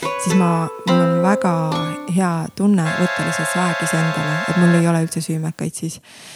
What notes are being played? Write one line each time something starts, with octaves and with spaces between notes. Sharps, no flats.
B4 C#5
A4 B4
C4 F5 B5
D4 C#6
C5 C#5 E5 F5 G#5 A5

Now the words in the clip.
siis ma, mul on väga hea tunne võtta lihtsalt see aeg iseendale, et mul ei ole üldse süümekaid siis